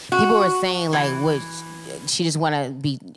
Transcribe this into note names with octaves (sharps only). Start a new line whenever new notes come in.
F#4
E3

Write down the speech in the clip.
People were saying like, what she just want to be,